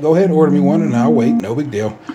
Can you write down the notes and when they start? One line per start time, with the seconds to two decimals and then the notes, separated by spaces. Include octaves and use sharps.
0.23 F3
0.46 F#3
0.70 G#3
0.93 A#3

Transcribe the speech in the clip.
Go ahead and order me one, and I'll wait. No big deal.